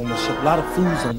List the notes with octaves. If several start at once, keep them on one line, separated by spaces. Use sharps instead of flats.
A2 C#3 E3 F4 C6 D#6
G#2 B2 G#3 D#4
B3 C#4 D#4 E4 D5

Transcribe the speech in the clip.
on the ship. A lot of food's on